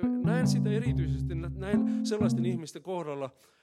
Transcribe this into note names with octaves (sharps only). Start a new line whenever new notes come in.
B3
E3 A3
C#3 G3 B3
C#2 C3
A3 C4
C3 A3 A#3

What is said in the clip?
Näen sitä erityisesti näin sellaisten ihmisten kohdalla,